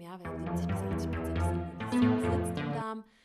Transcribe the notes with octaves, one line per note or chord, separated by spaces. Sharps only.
E2 E3
F2 F3
G2 G3
E2 E3
E2 E3
F2 F3
A2 A3
B3
A2 A3
F2 F3
D3